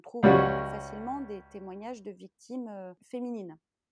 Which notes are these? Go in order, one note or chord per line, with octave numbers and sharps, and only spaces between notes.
C#2 G3 C#4 F#4